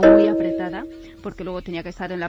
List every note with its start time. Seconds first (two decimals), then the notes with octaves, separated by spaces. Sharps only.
0.03 E4 F#4 A#4 C#5 D#5